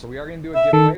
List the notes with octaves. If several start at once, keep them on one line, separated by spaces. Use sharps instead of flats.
E5
D#3 A4